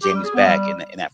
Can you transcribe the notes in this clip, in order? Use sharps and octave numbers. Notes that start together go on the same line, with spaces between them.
G4
G3
G#4
B3
G3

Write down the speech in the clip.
Jamie's back in, in that